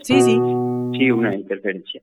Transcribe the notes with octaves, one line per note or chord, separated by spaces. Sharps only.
B2 F#4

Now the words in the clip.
Sí, sí. Sí, una interferencia.